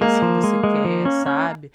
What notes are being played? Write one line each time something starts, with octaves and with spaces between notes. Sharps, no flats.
G#3 A#3
F3
G#3
G#3
F3
C#4
C#4